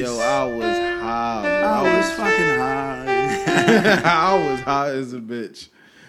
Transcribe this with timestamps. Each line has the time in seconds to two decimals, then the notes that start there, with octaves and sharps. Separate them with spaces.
0.19 D5
0.61 F4
1.43 D4
1.84 E4
2.24 A4
3.07 G4
3.47 F4
4.29 G4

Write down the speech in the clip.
Yo, I was high, bro. I was fucking high. I was high as a bitch.